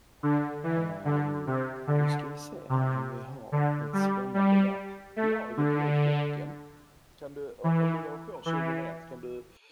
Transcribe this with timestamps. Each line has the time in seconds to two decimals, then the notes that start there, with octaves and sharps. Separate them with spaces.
0.23 D3
0.64 E3
1.05 D3
1.47 C3
1.87 D3
2.70 C3
3.52 D3
3.93 G3
4.34 G3
5.16 A3
5.57 D3
7.64 E3
8.46 E3